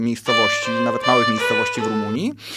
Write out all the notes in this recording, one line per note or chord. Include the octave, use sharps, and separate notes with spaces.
D5
C5
D5
B4
A4